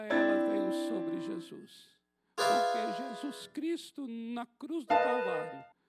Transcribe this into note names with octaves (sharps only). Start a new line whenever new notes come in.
C4 D4 E4 G#6 A6
F4 G#4 B4 D5 E5 F5
A#4 B4 D#5 F5 A5